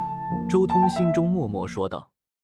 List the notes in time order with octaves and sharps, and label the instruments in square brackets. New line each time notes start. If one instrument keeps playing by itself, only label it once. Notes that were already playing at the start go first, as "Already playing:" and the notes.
Already playing: [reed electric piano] C#3 F3 A3 E4 [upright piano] A5
[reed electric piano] E2 D3 F3 A#3
[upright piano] A5
G5
E5